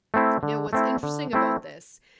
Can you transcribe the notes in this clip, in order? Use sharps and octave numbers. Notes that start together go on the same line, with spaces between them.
A3 C4 E4
D3
A3 C4 E4
D3
A3 C4 E4